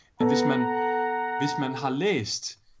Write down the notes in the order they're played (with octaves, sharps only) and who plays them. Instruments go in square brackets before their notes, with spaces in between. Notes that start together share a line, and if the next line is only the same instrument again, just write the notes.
[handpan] B3 [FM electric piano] A4 [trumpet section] F#5 A#5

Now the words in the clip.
at hvis man, hvis man har læst